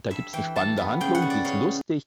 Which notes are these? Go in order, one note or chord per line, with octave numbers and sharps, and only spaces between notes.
G2 E5
E3 G5
G2 A5
B3
C#3 G5
F#5
G3
D5
C#3 C#5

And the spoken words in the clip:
da gibt es eine spannende Handlung, die ist lustig,